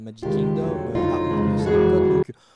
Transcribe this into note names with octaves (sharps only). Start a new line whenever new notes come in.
E2 C3 D#3 G#3 F4 G4
F2 D3 F#3 A3
F2 D3 F#3 A3 D#4 F4
F2 C#3 E3 G#3
A4
F2 C#3 E3 G#3 F#4 G#4
D#3 G3